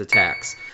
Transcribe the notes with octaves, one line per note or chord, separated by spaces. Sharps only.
C#7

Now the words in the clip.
attacks.